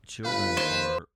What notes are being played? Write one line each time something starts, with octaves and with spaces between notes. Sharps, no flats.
G1 B4 F5 B5 F#6
D#2 C5